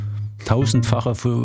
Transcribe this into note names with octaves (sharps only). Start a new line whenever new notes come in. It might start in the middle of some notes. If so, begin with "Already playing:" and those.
Already playing: G#2
A2
A#2
A2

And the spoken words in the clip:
tausendfache